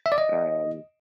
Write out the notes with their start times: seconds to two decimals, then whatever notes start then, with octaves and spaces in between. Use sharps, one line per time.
0.06 E5
0.12 D5
0.18 D#5